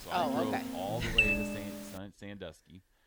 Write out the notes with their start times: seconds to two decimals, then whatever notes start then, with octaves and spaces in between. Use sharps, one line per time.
0.14 A#3 C4
0.85 A#2 E3
1.18 G#3 D4 E7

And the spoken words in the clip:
So Oh, I drove okay. all the way to San, San, Sandusky.